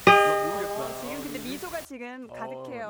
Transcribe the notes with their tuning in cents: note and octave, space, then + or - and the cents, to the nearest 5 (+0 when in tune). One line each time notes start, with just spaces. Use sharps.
G4 +45 D#5 -15